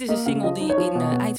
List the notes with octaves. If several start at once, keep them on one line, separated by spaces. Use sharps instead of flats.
A#3 D#5
C#3 F5
F3 D#5
D#4
C#5
F3
B2
B3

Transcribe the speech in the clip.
is een single die in eh, eind